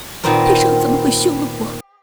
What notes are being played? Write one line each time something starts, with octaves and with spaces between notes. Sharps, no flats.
A#2 D#3 B3 C4 A#4